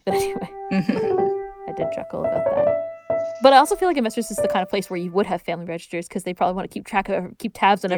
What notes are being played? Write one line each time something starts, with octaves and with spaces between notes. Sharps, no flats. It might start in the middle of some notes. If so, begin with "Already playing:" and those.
G4
A4
G4
F#4
G4
E5
E5
E5
C#5
D5
E5
E5
D5